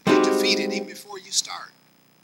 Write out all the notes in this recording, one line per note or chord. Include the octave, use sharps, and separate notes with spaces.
G3 G#3 C4 D#4 F#4 G4